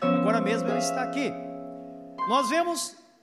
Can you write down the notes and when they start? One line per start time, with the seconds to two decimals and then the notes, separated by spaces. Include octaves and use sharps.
0.02 F3 B3 C#4 C#5 E6
0.68 G#4 E5 F5
2.18 C6 G6